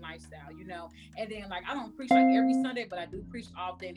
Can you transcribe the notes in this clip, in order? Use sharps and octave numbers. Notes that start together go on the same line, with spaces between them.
C4 F5